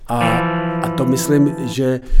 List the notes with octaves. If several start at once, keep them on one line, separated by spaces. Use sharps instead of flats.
E3 F3